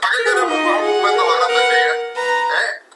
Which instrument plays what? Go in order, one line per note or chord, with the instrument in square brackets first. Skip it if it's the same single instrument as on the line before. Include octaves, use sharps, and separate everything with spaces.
[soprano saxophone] A#4
G#4
F#4
F4
[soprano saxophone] D#4 [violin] D#5
[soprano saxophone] F4
[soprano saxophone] G#4 [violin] F#5
[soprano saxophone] F#4
G#4
A#4
B4
[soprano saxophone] A#4 [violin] F#5
[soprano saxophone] B4
A#4
[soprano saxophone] B4 [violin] A#5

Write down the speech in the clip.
¿Para qué queremos mejor bullpen de las grandes ligas? ¿Eh?